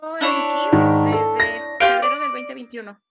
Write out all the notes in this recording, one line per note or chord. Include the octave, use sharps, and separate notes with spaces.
D4 E4 C#5
G#2 D#3
A4
A#6
F4 G4 F5 D7
D5